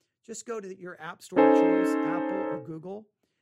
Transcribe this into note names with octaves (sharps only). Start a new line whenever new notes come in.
C#4 D#4 A4 C5 G#5